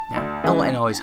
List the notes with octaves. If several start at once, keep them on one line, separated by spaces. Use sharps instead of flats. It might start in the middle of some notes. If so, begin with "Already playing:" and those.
Already playing: A5
D2
C#3 E3 G#3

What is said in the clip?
Yeah. Oh, and it always Yeah.